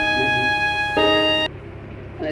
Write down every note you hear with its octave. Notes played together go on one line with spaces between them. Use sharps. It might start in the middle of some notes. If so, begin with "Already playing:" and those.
Already playing: D#4 G#5
D#4 G#4 A#5